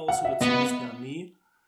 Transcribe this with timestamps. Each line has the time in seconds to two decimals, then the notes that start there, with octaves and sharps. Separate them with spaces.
0.08 F#5
0.25 E5
0.41 B3 D#5